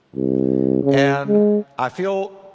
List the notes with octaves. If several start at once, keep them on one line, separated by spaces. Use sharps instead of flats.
C2
C#3
G#3